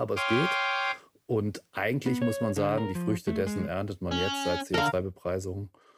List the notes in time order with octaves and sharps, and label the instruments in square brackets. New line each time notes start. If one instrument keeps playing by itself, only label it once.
[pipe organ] C#5 F5 G5 C6 D6 D#6
[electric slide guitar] B3
C#5
D3
A#4
F3
A3
G#3
[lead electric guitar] C#4
[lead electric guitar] D3 A4 [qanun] A#4 F5